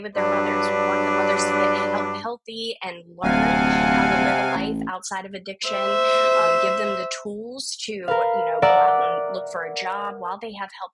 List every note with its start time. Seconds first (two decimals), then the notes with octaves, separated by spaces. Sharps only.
0.16 G2 F#3 D4 B4 D5
3.23 D1 C3 C4 F5 F#5 G#5 A5
4.55 A1
5.68 C5 E5
8.08 A#4 B4 F5
8.62 A#4 D5 E5 F#5 A#5 E6